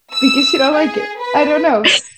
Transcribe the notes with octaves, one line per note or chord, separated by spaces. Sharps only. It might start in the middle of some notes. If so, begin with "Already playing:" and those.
E6
G#4
B4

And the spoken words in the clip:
because you don't like it. I don't know.